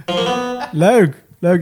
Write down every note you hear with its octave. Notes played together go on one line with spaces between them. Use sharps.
F3
A#3
B3